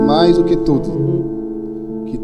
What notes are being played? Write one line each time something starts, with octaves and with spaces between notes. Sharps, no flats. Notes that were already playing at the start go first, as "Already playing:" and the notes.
F3
E3
E3
F3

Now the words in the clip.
mais do que tudo. Que